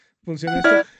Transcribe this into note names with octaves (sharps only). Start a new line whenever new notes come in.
F#5
E4 D5 F6 G#6